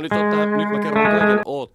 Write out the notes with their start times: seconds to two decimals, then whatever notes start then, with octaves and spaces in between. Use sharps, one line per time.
0.11 G#3
0.96 A3
1.05 G#3
1.21 G#3